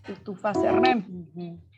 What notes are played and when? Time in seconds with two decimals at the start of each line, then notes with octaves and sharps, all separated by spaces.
0.55 E4 F#4
0.70 E4 F#4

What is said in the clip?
tu fase REM.